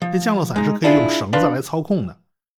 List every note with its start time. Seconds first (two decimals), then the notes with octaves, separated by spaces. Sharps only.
0.02 F3
0.56 G#3 D#4
0.84 D4 E4 F4 G#4
1.33 D4 B4 F5 C6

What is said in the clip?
这降落伞是可以用绳子来操控的。